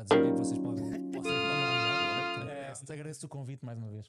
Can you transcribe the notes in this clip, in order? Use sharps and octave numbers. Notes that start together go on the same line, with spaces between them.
D#3 F#3 G3 A#3 C#4 F4
F4 A4 D#6 F6